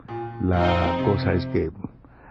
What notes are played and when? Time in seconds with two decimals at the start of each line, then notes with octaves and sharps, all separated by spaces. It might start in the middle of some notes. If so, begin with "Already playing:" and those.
0.08 A#2
0.53 F2 A#2 F3 C4 D#4
0.99 C3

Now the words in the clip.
la cosa es que